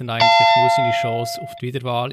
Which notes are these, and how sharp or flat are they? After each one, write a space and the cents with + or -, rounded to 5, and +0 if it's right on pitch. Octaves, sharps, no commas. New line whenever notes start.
F5 -35 A5 +30